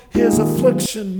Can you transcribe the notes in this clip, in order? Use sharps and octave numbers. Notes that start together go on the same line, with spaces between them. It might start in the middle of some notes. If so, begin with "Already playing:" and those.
G#3 D#4 F4 G4 G#4
D#3 A#3
F#3 B3